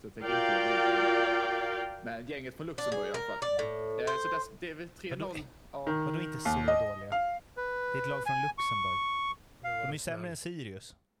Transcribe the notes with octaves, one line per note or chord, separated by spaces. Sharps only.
F4 F#4 A#4 D5 F5 G5
D4
G#4
A#4
D5
A2
C5
D#3
D#2
D#5
F5
B4
G#5
C#6
F5